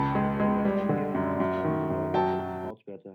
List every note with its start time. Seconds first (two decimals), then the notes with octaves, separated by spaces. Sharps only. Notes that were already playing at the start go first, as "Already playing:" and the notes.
Already playing: C#2 C#3 A5 B5
0.15 G#3
0.40 G#3
0.65 G3
0.89 D3
1.15 F#2
1.40 F#2
1.64 D#3
1.90 F#2
2.14 F#3 G5 A5
2.39 F#3